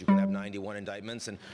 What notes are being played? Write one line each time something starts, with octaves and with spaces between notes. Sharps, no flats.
G3